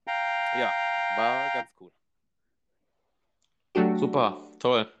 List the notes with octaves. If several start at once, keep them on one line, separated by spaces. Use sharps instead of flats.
F5 G5 A#5
F#3 A3 D4 F#4 G4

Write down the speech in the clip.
ja, war ganz cool. Super, toll.